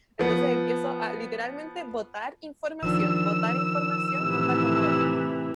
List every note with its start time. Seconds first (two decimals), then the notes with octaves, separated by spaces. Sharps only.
0.19 F3 B3
2.83 D#3 F3 D4 E6
4.21 A2 C3 E3